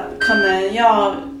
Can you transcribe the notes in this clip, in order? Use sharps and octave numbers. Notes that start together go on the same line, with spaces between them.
G6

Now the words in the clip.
可能要